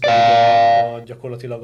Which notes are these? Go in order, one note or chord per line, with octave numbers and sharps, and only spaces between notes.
D5 F5